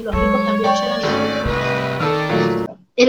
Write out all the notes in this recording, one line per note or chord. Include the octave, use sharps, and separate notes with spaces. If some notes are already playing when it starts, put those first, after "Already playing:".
F#3 G#3 A4 C#5
D5 G5 C#6
G#1 A3 C#4
C2 C4 B4 D#5
D#3 A4 D5 E6 F6
A#2 F#3 A3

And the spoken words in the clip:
Los ricos también lloran de Verónica Castro. Es